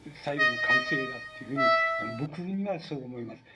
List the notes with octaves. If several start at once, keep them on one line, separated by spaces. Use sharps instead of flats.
D#5
D#5
E5